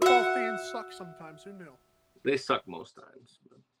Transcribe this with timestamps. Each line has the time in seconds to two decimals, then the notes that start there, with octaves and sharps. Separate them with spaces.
0.02 F#4 E5 F#5